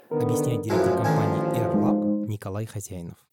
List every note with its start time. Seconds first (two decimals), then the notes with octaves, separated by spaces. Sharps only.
0.11 D3 D#3 B3 A#4
0.70 A1 F#2 E3 F3 G#3
1.04 D3 D#3 G#5
1.74 G#3 D#4 C5